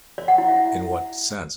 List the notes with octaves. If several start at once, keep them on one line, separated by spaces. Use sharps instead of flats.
D5
F#5
E4
E5